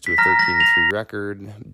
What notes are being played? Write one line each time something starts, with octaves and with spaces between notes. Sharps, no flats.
B6
A#5 F6 A#6
A#6
F7